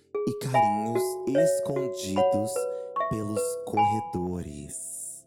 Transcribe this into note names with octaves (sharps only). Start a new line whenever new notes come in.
G#4
E5 G#5 B5
F#4
C#5 E5
F#4
C#5 F#5 B5
B4
E5 C#6
B4
G#5 B5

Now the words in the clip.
e carinhos escondidos pelos corredores.